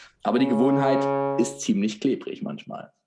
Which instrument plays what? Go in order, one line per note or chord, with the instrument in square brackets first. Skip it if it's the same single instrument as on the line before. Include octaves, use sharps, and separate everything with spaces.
[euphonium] C#3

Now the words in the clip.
Aber die Gewohnheit ist ziemlich klebrig manchmal.